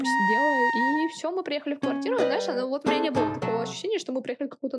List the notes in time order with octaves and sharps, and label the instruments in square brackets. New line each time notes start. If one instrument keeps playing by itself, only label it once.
[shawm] A#5
[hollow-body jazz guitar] C#4
G3 B4 D#5
A3 C4 D4 G#4 A4
C2 G#2 D3 A3 D#4
C3 F#3 A3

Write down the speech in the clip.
посидела. И все, мы приехали в квартиру. И, знаешь, она, вот у меня не было такого ощущения, что мы приехали в какую-то